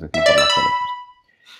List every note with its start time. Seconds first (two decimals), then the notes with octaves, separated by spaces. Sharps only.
0.14 E5
0.26 D5
0.38 E6
0.50 B5